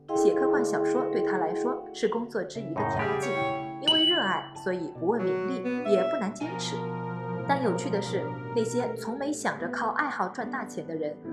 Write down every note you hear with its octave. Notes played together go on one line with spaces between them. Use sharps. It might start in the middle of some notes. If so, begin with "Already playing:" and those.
E4 G#4 D#5 F5 G5 C6
F#2 A2 D#4
G3 G4 G#4
C#5
F#7
F#3
B3
E5
B2 F3 A#4 G#5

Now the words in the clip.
写科幻小说对他来说是工作之余的调剂，因为热爱，所以不问名利，也不难坚持。但有趣的是，那些从没想着靠爱好赚大钱的人，